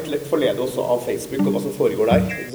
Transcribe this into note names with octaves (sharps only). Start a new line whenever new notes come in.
G3 D4
D2 G#2 F#3
G#6 A#6 C7 D7 E7